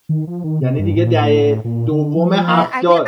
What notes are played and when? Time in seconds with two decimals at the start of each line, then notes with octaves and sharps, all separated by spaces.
0.09 D#3
0.27 F3
0.44 D#3
0.62 C3
0.79 G2
0.96 A2
1.06 A#2
1.14 A2
1.65 A#2
1.91 D3
2.16 F3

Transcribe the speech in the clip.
یعنی دیگه ده دوم هفتاد.